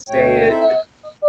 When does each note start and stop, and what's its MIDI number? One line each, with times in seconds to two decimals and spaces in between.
0.09 0.48 38
0.09 0.48 47
0.09 0.48 57
0.09 0.48 73
0.09 0.48 79
0.48 0.65 60
0.48 0.65 63
0.48 0.65 64
0.48 0.65 69
0.48 0.65 72
0.48 0.65 76
0.66 0.75 41
0.66 0.75 78